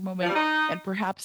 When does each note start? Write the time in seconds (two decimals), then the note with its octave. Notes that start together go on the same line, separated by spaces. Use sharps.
0.22 F3
0.28 G3
0.34 D#4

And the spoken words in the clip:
moment. And perhaps